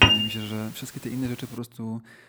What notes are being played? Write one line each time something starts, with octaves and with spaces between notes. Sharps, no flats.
F7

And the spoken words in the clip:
Wydaje mi się, że wszystkie te inne rzeczy po prostu